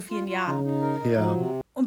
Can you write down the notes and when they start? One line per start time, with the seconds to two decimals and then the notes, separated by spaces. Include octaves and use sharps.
0.11 F4
0.28 F4
0.46 C#3 D#4
0.64 D#4
0.82 A#4
1.00 D#4
1.18 F3 F#3
1.36 C3